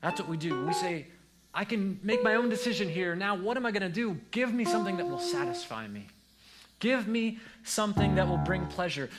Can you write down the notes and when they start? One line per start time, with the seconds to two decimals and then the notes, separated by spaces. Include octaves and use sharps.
0.10 D4 A#4 A5
0.51 F#4
0.67 G4 A#4 G#5
2.12 B4
4.66 F4
7.97 D2